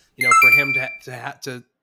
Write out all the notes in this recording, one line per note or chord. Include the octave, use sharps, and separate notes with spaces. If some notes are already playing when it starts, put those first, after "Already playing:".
C7
E6
D7
D7